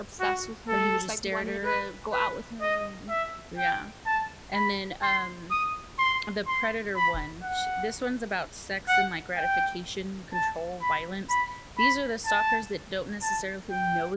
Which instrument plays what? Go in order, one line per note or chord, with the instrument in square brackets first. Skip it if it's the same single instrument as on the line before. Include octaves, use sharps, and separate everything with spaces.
[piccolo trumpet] F#4
A4
B4
B4
D#5
E5
G5
A5
B5
C6
D#6
C6
C6
B5
F#5
F#5
G5
A5
B5
B5
B5
A5
A5
G5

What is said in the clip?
obsessed with her. Like, he was just just like stare at wanted her. to go out with her and Yeah. And then um the predator one. This one's about sex and like gratification, control, violence. These are the stalkers that don't necessarily know